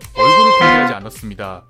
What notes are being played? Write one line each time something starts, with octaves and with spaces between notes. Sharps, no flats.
C5 C6
B3 F4